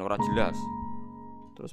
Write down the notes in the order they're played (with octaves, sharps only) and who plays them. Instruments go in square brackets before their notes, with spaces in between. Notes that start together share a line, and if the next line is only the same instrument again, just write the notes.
[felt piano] F#1 G#3 A#3 A#5 B5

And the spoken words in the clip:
ora jelas. Terus